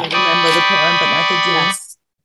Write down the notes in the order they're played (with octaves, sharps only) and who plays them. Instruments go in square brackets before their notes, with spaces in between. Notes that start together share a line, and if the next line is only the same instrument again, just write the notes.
[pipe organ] D5 G5 B5 C#6 D#6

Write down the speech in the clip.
only remember the poem but not the dreams Yes.